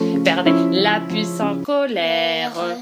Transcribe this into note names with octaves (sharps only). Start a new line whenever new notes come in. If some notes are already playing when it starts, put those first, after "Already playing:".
Already playing: F3 A3 C#4
C#3
F3 C#4 E4
C#3
F3
C#3